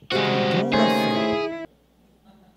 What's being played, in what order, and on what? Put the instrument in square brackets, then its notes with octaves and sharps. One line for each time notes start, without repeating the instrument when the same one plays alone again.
[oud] C#3 G3 C4 [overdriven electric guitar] G#3 F#4
[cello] D#3 A#3 [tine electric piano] A3 C5 C#5 [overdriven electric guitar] G#4
[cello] E4